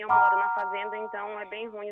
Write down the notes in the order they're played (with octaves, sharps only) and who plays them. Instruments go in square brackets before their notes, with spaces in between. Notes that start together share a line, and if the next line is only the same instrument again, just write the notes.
[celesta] F#5 A#5 B5 D6 F6